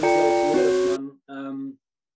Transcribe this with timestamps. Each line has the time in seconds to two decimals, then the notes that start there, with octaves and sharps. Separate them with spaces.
0.03 F4 A4 D5 G5 A#5 C#7
0.54 C4 F#4 C#5